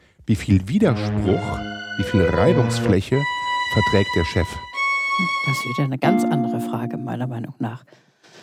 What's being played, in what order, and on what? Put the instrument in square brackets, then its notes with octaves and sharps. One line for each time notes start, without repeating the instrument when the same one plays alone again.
[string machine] G#2
F5
F#6
B4
A#2
[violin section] B5
C#6
[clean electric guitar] A#3 D4 F4 F5